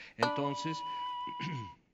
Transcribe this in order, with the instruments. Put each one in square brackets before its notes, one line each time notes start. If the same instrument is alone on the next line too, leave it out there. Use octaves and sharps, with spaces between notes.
[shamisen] D4 [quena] B5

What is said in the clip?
Entonces,